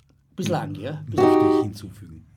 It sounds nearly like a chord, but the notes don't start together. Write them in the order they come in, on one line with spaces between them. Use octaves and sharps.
F#4 G4 D#4